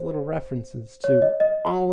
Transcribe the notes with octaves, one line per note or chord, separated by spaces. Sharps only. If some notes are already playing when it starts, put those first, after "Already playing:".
Already playing: C5
C#5
D#5
D#5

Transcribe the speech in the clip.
little references to all